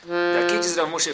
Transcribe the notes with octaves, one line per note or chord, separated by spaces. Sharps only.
F3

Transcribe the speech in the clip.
Daqui diz Ramoshe